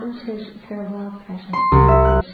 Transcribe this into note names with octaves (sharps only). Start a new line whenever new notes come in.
C6
C2
E5
F#6